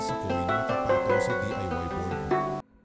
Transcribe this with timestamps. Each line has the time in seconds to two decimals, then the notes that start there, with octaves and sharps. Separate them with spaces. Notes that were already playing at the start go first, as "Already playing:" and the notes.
Already playing: A3 C4 A4
0.09 E4
0.30 C4
0.49 F#4 E5
0.69 C4 D5
0.89 F#3 C5
1.10 F#3 B4
1.30 F#4
1.51 C4
1.71 B3
1.91 G3
2.11 D3
2.31 E4 F#4